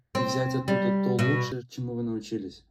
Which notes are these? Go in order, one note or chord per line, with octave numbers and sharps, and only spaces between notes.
C4
G3
B2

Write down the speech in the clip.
и взять оттуда то лучшее, чему вы научились.